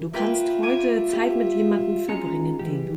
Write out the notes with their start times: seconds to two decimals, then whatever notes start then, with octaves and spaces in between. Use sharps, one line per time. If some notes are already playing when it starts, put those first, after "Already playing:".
0.13 A#3 F4 B4 E5 G5
0.63 D6 G#6 D#7
1.13 G4
2.08 G#3 C#4 F4 A#5 C#7
2.59 E3 F3 G4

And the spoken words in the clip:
Du kannst heute Zeit mit jemandem verbringen, den du